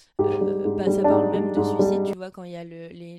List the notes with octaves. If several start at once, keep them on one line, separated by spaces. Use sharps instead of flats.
G#2 G4
G3
G#2
G3
D4
G#2 D#4
G3
G#2
G3